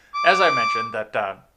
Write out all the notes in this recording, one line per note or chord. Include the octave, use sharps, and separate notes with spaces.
D6